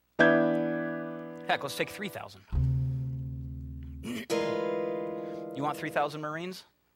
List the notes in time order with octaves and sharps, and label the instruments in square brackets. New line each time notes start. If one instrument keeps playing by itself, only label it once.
[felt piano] E3 B3 D4 E5 G6 G#6
[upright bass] D2 C3
[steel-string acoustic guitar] D2 E3 G#3 F4 A#4 B4